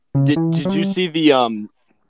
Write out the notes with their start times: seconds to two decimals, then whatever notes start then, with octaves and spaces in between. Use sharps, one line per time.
0.15 C#3
0.36 E3
0.65 F#3
0.69 G3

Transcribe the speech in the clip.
Did Did you see the um